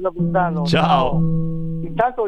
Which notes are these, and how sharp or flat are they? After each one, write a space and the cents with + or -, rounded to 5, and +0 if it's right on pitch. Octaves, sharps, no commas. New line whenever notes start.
E3 +45
E3 -20